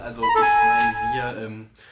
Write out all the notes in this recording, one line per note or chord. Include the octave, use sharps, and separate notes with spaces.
B5
A#5
A4
G#5